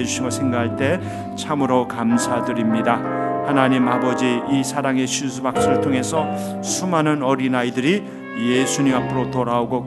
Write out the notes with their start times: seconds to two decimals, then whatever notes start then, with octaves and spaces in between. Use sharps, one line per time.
0.14 G#2 E4
2.10 C4 D#4 E4 G#5
2.70 C4 D#4 A4
3.04 F3 G#4 A4
3.52 C4 D#4 G#4 C#5
3.82 G3 G#4 A#4
5.55 G#2 G#3 A#4 B4 F5 E6
6.16 G3 D5 F#5
8.20 C#5
8.53 D3 B3 F4
8.89 G#3 C#4 G#4 A#5